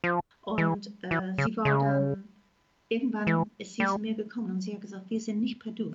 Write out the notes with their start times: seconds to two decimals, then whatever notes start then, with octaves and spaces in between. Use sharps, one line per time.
0.04 F3
0.58 E3
1.11 E3
1.38 C#3
1.65 C#3
3.27 E3
3.80 G3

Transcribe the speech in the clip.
Und äh, sie war dann, irgendwann ist sie zu mir gekommen und sie hat gesagt, wir sind nicht per Du.